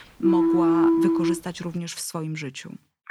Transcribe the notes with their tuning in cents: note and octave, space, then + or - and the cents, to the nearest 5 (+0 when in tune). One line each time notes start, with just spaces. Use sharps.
E4 +5